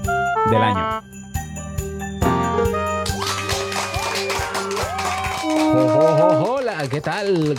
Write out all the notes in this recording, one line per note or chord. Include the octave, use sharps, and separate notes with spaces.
F5
A4
B3
A3
C3 F3 A#3
G#4 A#4
D#5
D#4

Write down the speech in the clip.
Del año. Hola, ¿qué tal?